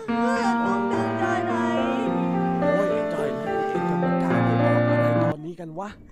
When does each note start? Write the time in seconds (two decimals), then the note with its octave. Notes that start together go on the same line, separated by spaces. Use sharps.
0.08 A#3
0.36 A#3
0.65 G3
0.93 A2
1.22 F4
1.49 A#3
1.77 C4
2.06 F3
2.34 G4
2.62 D4
2.90 A3
3.18 A3
3.46 G4
3.75 F3
4.02 C4
4.30 A#2
4.59 D4
4.88 D4
5.16 E3